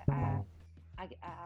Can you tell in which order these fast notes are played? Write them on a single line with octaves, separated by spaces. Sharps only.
C#3 A#3 B3 G2